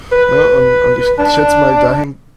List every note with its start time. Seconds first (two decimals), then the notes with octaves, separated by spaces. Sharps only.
0.12 B4
1.19 D4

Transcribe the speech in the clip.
Ne? Und, und ich schätze mal, da hängt,